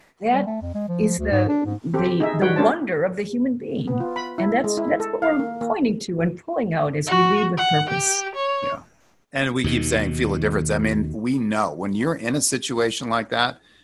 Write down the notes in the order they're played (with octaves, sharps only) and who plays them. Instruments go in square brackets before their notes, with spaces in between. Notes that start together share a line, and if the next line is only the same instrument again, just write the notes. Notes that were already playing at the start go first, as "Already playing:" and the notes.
[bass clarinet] G3
A3
F2
G#3
F3
D2
G#2
D4
G#2
[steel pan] C4 G4 A4
D#4 G#4 E5
G3 F#4 B4 C#5 F#5 G5
A3 C#4 D4 C5 A5
B3
F4
B5
E4
G#3
E4
A4
F5
A#3
A#3
[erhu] F#4
F#5
G4
C#5
[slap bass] D#2 B2 D#3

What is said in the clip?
that is the the the wonder of the human being. And that's that's what we're pointing to and pulling out as we lead with purpose. Yeah. And we keep saying feel a difference. I mean we know when you're in a situation like that